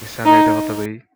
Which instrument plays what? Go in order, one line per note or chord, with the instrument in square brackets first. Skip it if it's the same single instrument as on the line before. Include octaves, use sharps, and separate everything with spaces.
[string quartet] D#4